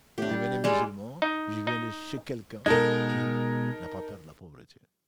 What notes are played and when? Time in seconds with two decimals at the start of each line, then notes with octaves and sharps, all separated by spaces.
0.18 A2 D4 G4
0.31 G3
0.64 G3 G#3 D5
1.22 D#4
1.67 D#4
2.66 B2 G#3 D#4 A4 A#4